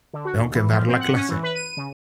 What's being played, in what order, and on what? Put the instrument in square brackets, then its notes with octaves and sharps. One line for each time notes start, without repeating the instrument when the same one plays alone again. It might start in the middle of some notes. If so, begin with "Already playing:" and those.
[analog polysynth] D3
F#4
D#2
E3
F3
C4
F#5
C#4
E3
B4
D#7
C#3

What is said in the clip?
Tengo que dar la clase.